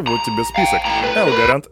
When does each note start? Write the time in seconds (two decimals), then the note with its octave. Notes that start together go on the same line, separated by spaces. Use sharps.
0.07 A#5
0.56 F5 G5
0.85 A2 A#5
1.04 B4
1.28 A#4 B5